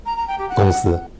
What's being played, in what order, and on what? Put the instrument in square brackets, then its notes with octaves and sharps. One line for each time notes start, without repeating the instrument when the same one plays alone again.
[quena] A#5
A#5
G5
G4
F#5